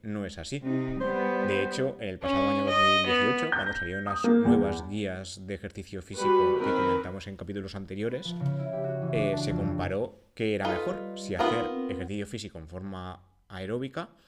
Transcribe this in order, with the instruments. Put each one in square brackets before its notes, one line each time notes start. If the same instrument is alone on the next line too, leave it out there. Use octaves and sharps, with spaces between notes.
[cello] C3 D#4
[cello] G3 B3 [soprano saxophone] C5
[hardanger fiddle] C#4
D#5
B3
[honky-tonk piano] G6
A#6
D#6
A#3
E2
[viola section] G3 F#4 B4
D#3 C4 A#4 B4
[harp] B4
F3
C#3
E4
G4
F#4
E3
D4
A5
F2
G2
[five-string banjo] D#4 F4 B4 [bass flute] A4
[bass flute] G3
[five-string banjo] B3 F4 A#4 [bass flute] D#4
[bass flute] C4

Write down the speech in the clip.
no es así. De hecho, el pasado año 2018, cuando salieron las nuevas guías de ejercicio físico que comentamos en capítulos anteriores, eh, se comparó qué era mejor, si hacer ejercicio físico en forma aeróbica,